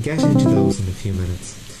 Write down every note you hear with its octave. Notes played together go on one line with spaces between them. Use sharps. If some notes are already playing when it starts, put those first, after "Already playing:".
C4
C3 E3 G3 D4
C4
E4
G4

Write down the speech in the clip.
get into those in a few minutes.